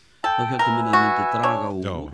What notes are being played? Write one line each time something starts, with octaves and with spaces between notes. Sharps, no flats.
A4 G5
A#4 B4 E5 G#5
F#4
D4 C#5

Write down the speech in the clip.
þá heldum minna að myndi draga úr Já,